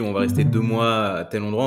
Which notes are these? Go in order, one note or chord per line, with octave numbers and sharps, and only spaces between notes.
B3
G2
D3
A#2
B2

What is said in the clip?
on va rester deux mois à tel endroit.